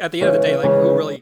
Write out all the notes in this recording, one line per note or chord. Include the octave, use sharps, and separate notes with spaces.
C#3 E3 G#3 C#4
C#3 E3 G#3 C#4